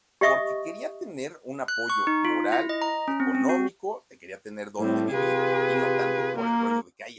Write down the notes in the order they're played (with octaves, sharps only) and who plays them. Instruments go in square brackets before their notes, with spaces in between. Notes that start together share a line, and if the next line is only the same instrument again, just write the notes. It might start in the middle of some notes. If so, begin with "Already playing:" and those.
[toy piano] G4 D#5 E5 C#6 D#6
[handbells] F#6
C#6
D#4
F4
E4
D#5
A#5
C#4
C4
C4
F#4
[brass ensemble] A2 [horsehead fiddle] G3 C4
[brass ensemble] C3 F4 G4 [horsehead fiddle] G#4 B4
[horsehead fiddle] A#3 A#4